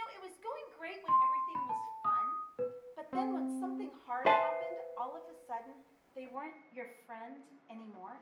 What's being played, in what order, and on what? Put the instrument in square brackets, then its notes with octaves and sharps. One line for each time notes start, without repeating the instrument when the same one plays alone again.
[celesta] C6
B5
A5
D#6
B4
[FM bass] C4
[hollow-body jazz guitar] B4 C5 E5 G#5 A5